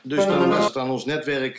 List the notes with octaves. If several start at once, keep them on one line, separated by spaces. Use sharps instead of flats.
G3
F3
F3
G#3